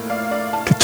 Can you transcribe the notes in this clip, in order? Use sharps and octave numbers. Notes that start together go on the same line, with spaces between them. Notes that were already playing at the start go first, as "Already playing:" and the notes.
Already playing: A2 A#3
D5 F5
D5 F5
F5 A5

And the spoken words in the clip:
til